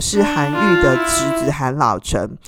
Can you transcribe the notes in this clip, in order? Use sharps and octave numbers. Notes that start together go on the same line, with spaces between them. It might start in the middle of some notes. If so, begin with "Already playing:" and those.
D4
F4
E4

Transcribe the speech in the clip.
是韩愈的侄子韩老成。